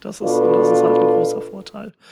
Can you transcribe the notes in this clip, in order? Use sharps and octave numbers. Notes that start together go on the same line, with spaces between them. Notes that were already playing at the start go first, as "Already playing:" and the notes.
B2 D4 F4 A4 B4